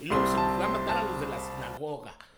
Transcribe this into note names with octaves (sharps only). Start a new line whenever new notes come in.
C2 C3 G3 C4 C6
A5
C6
A5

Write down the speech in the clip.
Y luego se fue a matar a los de la sinagoga.